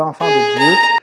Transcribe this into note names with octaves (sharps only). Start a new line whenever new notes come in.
G#4
A#5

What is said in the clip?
enfants de Dieu